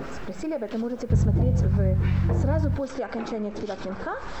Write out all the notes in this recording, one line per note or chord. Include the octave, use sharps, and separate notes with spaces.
F#1 B1